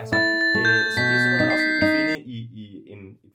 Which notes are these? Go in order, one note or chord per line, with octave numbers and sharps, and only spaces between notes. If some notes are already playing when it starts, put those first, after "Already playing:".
Already playing: A3
E4 A6
A6
A3
G6
A6
B2 B6
D#4 B6
C7
B6
D#4 C7